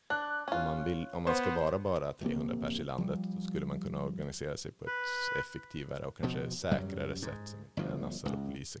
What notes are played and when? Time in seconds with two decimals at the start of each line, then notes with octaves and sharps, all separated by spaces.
0.10 D4 F#6
0.48 C#4 F4
1.27 B3 C5
2.21 D1 A#1 C3 A#3
2.98 F3 G3
4.87 B4
6.23 B2 F3
6.71 F#2 F#3 G3
7.22 G#2
7.77 G1 D2 F3
8.26 C#2